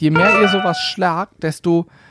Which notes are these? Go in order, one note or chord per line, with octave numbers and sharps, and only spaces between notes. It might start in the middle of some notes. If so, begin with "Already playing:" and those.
A#4
E5
D5
F#5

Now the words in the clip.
Je mehr ihr sowas schlagt, desto